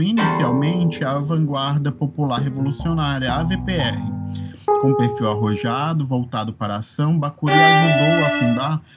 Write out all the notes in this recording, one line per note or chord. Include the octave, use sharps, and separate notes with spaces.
E2 D3 G3 C5 C#5 A5
G#3
A#2
C#2
B1 E2
G2 D#3 B3
G#4
D4 G4
E5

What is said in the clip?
inicialmente à Vanguarda Popular Revolucionária, AVPR. Com perfil arrojado, voltado para a ação, Bacuri ajudou a fundar